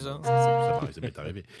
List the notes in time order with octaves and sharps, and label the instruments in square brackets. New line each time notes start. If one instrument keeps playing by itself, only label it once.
[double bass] C3 [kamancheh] A#3